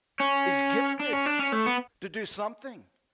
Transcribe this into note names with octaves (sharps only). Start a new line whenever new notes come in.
C#4
D4
C#4
D4
C#4
A3
B3